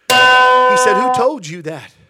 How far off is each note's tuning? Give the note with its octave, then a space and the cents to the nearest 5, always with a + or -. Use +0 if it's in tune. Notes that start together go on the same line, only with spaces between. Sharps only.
B3 +40